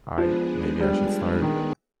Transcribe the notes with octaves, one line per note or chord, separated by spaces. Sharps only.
F3 G#3 B3 D4 G#4 B4
G3
D#3